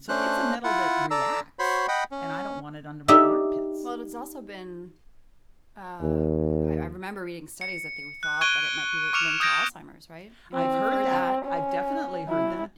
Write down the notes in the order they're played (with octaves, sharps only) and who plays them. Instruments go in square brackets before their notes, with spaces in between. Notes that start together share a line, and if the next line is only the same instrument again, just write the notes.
[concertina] A3 C#4 D4 C5 F#6
E4 F4 F#5
A4 D5 A#5 E6
F#4 C5 C#5 B5 C6
D#5 F#5 G5 B5
C#4
[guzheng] D#4 G4 D5 E5
[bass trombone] D#2
[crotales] C#7
F#6
C#6 F#6 G#6 D7 D#7 G7
C#6 D6 F6 C#7 E7 F7
D#6 F6 G6 G#6 A#6 D7
[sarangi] C4
C#4
E4